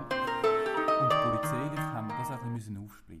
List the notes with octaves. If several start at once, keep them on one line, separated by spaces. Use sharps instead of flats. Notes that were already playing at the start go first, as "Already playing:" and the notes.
Already playing: A#2
C4 C5
A#4
A3 A4
G4
D#4
D#5
D#3 D5
D#3
D#3
A#3